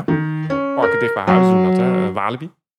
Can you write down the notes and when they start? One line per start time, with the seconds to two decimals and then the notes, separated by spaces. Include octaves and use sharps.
0.08 D#3
0.50 C#4
0.82 A#4
1.27 F#3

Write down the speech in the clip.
Ja. Parken dicht bij huis doen dat, hè. Eh, Walibi.